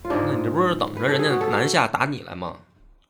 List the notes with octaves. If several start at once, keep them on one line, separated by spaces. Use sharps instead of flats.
F4
G#2 G#3 D4
B4
A4
G#4
F#4
A4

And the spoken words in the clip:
那你这不是等着人家南下打你来吗？